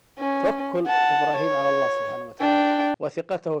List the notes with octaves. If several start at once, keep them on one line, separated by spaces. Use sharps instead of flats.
C#4
F#5 A5
C#5
D4 G5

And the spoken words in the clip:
توكل إبراهيم على الله سبحانه وتعالى وثقته